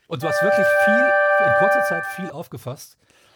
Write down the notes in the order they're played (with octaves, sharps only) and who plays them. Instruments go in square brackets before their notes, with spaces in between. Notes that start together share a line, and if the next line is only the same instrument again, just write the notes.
[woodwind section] D5 G5